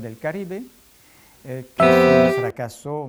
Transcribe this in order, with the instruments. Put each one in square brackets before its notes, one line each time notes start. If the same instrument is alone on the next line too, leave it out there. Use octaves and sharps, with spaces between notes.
[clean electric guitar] F2 B3 [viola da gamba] G4 [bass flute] C5 [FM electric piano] E5